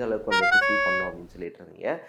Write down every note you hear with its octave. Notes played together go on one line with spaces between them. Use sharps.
A#4
F5
F#5
C#5